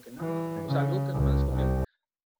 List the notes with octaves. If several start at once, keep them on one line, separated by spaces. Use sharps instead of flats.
E3
C#3
C#2
C2